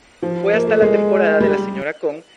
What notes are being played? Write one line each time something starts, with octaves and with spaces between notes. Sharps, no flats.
F3
A#3
A3
G#3
G3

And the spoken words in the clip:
Fue hasta la temporada de la señora Kong